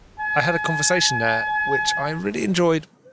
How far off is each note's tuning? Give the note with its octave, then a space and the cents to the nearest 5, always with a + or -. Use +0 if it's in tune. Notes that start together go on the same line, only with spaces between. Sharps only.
G#5 +35